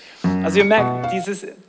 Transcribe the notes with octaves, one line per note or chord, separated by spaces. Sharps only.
F#2
C#7
B2
F5